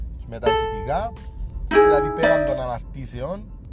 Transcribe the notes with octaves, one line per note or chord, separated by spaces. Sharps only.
A4
D#4 E4 G#4
D#4 D5 E5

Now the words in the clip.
με τα ηχητικά. Δηλαδή πέραν των αναρτήσεων